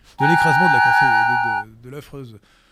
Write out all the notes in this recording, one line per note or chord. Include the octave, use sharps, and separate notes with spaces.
G5 G#5 A#5 F#6